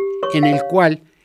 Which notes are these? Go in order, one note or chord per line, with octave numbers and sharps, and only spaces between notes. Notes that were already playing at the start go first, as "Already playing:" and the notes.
Already playing: G4
C#5 C#6
F5
C#5